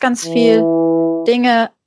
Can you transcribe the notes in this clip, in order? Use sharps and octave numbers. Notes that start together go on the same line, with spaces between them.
E3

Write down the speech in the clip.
ganz viel Dinge